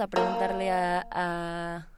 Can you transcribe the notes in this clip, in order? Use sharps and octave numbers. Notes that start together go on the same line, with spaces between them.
A#3